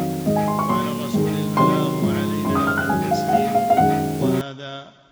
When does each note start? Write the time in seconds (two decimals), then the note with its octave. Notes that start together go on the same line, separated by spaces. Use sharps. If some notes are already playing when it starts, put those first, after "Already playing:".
Already playing: F2 D#3 F#3 F5
0.26 G#2 D#3 G#3 D#5
0.36 G#5
0.48 C6
0.59 C#6
0.69 A#2 F#3 C6
1.14 G#2 D#3 G#3
1.57 C3 D#3 F#3 C6
2.01 G#2 F3 G#3
2.45 F#2 D#3 G#3 C6
2.55 D#6
2.67 F6
2.78 F#6
2.89 G#2 D#3 F#3 G#5
3.11 F5
3.28 F#5
3.33 A#2 G#3 F5
3.55 F5
3.70 F5
3.77 F#2 D#3 G#3 F#5
4.21 C3 F#3